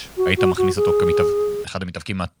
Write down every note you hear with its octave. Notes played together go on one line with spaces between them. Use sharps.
F#4
F#4
F#4
G#4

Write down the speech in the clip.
היית מכניס אותו כאחד המתאבקים